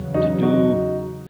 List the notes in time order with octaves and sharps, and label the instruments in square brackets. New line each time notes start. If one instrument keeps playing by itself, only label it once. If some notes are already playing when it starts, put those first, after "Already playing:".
Already playing: [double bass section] E2 C#3 F#3
[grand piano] D#4 F#4
D#4 F#4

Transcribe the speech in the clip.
to do